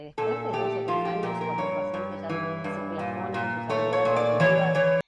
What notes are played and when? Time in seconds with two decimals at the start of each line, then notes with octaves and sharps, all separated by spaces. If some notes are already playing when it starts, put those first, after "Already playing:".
0.18 A#2 A4
0.53 A3 G4
0.88 F3 F4
1.05 G4
1.23 A#2 A#4
1.41 A#4
1.58 G2 C#5
1.94 G2
2.29 E3
2.64 G2
2.99 A#2
3.34 A#2
3.70 A3 C#5
3.93 C#5
4.05 A#2
4.16 D5
4.40 E3 C#5
4.75 E3 C#5